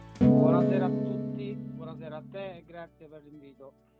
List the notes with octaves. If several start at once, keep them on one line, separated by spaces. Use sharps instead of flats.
C#3 G#3 A3 B3